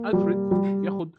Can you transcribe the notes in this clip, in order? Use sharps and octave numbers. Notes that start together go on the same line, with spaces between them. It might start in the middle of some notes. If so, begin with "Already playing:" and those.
Already playing: A#3
G3
G3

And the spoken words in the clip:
ألفريد ياخد